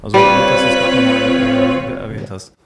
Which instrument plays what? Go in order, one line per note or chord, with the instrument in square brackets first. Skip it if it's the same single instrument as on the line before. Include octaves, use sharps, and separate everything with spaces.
[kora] G3 [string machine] C4 F4 C#5 [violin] B4